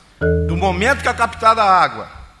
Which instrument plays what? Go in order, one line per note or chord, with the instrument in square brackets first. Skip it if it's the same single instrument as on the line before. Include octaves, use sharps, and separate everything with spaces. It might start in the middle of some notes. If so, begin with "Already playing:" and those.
[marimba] E2 E3 A4 D#5 F#6